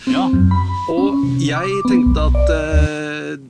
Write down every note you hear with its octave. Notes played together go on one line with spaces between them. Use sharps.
C4
F#2
B5
C#4
C3
D6
B3
B1
D5
D2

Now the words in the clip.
Ja, Og jeg tenkte at eh,